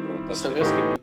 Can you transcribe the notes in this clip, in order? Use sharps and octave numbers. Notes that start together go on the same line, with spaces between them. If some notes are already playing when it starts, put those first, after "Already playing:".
Already playing: D#3 G3 C4 E4
A2 E3 B3 D#4 G4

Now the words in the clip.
preguntaste. Sabes que no